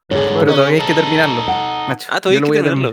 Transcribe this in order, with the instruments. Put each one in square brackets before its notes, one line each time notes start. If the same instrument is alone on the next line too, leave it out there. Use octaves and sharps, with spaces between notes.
[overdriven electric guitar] G#2 D3 [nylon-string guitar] G#4 C#5
[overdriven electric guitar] C#4
D#4 A4
[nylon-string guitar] F#5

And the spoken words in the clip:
pero largo. todavía hay que terminarlo. Nacho, Ah, todavía yo hay lo que voy a terminar.